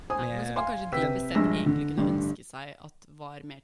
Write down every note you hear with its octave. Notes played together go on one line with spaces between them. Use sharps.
C5 G#5 D#6
F5 G#5 C6
C3 B4 G5 E6 B6
A#1 G2 G#3 E6 A#6
D3
A1 G2 D3 G3